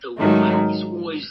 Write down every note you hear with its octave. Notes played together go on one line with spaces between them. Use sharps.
G#2 D#3 F#3 A3